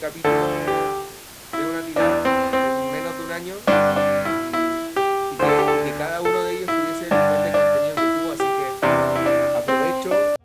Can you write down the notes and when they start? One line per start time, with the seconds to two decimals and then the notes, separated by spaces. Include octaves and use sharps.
0.24 D2 D3 A4
0.68 G4
1.53 E4
1.96 E2 E3 D4
2.25 C4
2.53 C4
3.67 G2 D3 D4
3.96 D4
4.25 E4
4.53 E4
4.96 G4
5.39 D2 D3 C5
5.49 A4
5.59 G4
5.68 A4
6.25 A4
6.68 E4
7.11 G2 D3 D4
7.54 D4
7.97 E4
8.40 G4
8.82 E2 C3 E3 D4
9.16 E4
9.26 D4
9.68 C4
10.11 D4